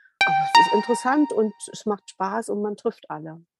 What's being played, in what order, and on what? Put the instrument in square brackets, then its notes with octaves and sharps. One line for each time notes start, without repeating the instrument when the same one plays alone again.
[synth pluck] G5
A#5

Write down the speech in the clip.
aber es ist interessant und es macht Spaß und man trifft alle.